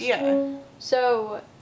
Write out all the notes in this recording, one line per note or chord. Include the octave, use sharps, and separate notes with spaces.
C#4